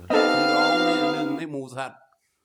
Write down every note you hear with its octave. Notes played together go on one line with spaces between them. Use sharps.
B3 C4 D#4 G4 A4 D#5 F5